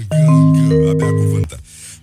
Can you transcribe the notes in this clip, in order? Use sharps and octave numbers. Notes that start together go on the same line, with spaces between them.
D#3
C4
A#4
G#2